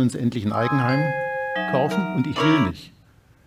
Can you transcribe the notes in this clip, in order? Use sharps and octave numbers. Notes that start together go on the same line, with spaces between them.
G#5 C6 D#6 E6
C5
F#3 D#4 E5
A#4
D4 E4 A#4 C#5 D5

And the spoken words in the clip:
uns endlich ein Eigenheim kaufen und ich will nicht.